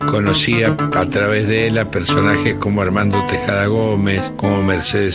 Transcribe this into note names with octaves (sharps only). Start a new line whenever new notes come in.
D2 D3
D2 D#3
D2 F3
D#3
D2 D3
D3
C3
C3
D2
D2
G1 D3
G1
G1
G1
G1 B3
G1
F2
D#3
B3 C4
F3 D4